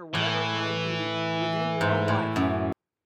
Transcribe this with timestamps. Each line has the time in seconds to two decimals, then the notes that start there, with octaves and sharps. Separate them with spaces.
0.14 A2 E3
1.81 G#2
2.08 A2
2.36 F#2